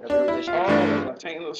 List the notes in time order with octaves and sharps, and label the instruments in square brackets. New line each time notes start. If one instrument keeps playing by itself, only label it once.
[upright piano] D4
E4
F4
[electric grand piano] G2 E3 A3 D4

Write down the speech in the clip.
Every musician. was All the always entertainers